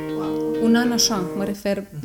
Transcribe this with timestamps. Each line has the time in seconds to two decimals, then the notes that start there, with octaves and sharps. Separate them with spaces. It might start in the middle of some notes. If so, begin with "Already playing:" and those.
Already playing: D#3 G4 A#4 C5
0.09 D#4
0.23 A#3 D#4
0.54 C3 D#4
0.84 G3 C4
1.16 D#3